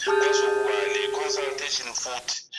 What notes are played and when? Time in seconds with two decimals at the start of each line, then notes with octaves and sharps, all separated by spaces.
0.07 G4 G#4 A5 D#6 F6 G6